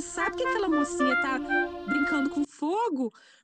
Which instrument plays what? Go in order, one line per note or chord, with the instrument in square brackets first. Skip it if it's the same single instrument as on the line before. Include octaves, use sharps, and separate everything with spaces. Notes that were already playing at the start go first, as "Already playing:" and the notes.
Already playing: [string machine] F4
[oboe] G4
C5
[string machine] F4 [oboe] D5
[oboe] D5
[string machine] D4 [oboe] F5
[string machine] F4 [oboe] G5
[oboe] F5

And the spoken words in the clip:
sabe que aquela mocinha tá brincando com fogo,